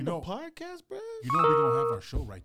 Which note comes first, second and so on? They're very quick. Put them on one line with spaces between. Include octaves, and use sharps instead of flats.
C#6 D#6 E6 A#4